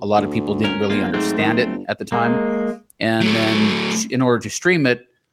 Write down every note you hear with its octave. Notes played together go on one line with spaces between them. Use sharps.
D2
C#4 A#4
G1 A#3 C4 F4
G#2 F#3 A3 C4
D#3
G1
G#3 A#3
F#3 A3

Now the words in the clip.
A lot of people didn't really understand it at the time. And then in order to stream it